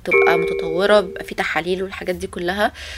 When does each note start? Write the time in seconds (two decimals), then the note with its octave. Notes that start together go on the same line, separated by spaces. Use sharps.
0.11 G4 A#4 C#7 D7